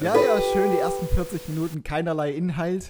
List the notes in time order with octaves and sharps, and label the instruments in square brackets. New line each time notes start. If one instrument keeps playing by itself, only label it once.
[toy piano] F4 A4 [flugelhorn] G4 [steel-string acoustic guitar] B4